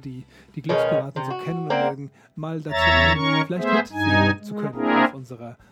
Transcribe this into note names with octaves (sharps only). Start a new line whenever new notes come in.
B2 D#3 G#3 C#4
C3
F#4
A#3 C4 D5 F#5
E2 C#5 E5 A#5 A6
D#3 C#4 A#4 C#6
A3 B3 G#4 C5 E5
G2 D#4 G#5
G#3
A#3 C4 D4 E4 G#4 A#4